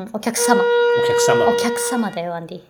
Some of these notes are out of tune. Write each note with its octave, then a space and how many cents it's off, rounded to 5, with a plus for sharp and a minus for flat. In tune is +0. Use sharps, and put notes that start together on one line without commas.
A#4 +40